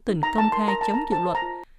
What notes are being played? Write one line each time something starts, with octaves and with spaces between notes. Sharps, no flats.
D#4
D#4 A#5
A#4 A5
A#4 C6
A#4 A#5
A#4 A5
A#4 A#5
C5 A5
C5
A#5
F4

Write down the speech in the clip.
tình công khai chống dự luật.